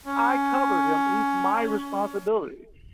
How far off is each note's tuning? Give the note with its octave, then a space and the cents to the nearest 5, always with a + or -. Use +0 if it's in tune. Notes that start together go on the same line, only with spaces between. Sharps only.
C#4 +10
C#4 +20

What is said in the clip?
I covered him. He's my responsibility.